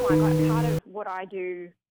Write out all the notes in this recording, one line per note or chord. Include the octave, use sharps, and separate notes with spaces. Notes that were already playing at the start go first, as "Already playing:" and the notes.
Already playing: B4
D#3
D#3